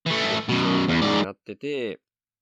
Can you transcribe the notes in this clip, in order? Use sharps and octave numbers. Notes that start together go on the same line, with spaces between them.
E3 A3
F#2 B2
E2
G#2 D5